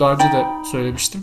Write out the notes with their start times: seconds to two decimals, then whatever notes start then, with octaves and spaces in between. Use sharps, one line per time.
0.19 D#4 D5 G5 B5